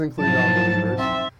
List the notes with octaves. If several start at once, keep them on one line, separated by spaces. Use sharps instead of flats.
G#2 F3 F#3 E4 A5
C4 E5